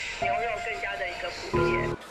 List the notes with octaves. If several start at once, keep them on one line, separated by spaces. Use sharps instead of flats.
F5
D#1 F4 B4